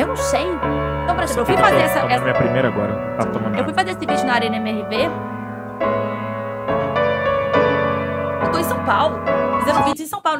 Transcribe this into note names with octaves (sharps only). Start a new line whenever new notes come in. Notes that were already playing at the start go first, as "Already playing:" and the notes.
Already playing: D2 D3 A3
C#5
D2 D3 A3
B2 F#3 B3 F#5
E5
D5
C#5 E5
B2 F#3 B3 C#5 E5
G#2 F#3 A3
G#2 F#3 A3 D5 F#5
A2 G#3 B3
A2 G#3 B3 C#5 E5
F#2 C#3 E3 A3 C#5
B4 D5
C#5
F#2 C#3 E3 A3 B4 D5
F#2 E3 G#3 B3
F#2 E3 G#3 B3 C#5 E5
C#6
B5
A5
G#5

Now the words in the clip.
Eu não sei. Então, por Nossa, exemplo, eu fui fazer tô essa, tomando essa- minha primeira agora. Eu tava tomando Eu fui fazer esse vídeo na Arena MRV. É. Eu tô em São Paulo, fazendo Você- vídeo em São Paulo.